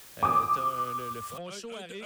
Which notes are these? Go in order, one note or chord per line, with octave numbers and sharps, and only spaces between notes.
D6 D#6